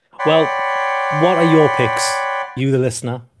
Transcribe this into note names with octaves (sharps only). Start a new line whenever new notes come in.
C#5 D5 F#5 G5 B5 C6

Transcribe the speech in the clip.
Well, what are your picks, you the listener?